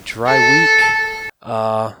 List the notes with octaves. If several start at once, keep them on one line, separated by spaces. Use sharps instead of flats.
A4